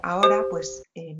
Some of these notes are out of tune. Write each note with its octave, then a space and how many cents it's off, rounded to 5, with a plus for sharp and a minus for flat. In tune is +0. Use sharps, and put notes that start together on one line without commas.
G4 +0 C5 +0 D#6 -45